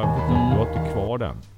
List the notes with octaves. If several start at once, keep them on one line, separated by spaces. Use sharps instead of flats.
D#2 G#5
B5
D#2
G#5
D#3 F5
D#3 F5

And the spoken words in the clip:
Jag vet inte, Mm. du har inte kvar den?